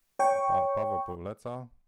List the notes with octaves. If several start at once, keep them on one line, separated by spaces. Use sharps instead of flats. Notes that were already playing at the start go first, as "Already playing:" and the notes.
C#5 G5 C#6